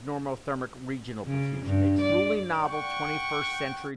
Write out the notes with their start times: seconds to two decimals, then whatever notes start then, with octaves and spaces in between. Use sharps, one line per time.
1.26 C#3
1.65 G2
2.01 D5
2.63 F#5 G5 C#6